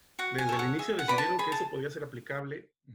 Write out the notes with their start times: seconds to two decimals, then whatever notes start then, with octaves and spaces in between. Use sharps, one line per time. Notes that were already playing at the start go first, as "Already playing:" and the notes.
0.19 F#4 F#5
0.38 G#5
0.49 A4 C#5
0.59 F#5
0.79 G#4 E5
0.99 F#5
1.08 B4 D5 B5
1.18 A5
1.39 G#4 B5
1.52 A5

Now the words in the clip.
desde el inicio decidieron que eso podía ser aplicable